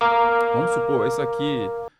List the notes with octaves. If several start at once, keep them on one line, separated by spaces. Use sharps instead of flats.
A#4 F5 D6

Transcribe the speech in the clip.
Vamos supor, esse aqui.